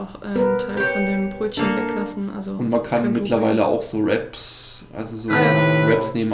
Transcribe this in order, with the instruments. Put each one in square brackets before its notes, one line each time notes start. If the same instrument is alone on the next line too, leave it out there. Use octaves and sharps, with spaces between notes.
[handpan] B3 A#4 B4
[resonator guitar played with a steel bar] G4 C#5
[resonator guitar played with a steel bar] A#3 A4 [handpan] D4
[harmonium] A2 C3 E4 [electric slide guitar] D#3 [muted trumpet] B4